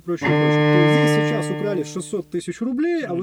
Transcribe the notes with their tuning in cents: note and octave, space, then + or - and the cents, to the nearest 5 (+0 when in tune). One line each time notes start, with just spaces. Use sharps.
D3 +35